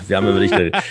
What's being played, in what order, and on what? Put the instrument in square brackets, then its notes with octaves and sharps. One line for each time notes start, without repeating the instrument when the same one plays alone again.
[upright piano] F4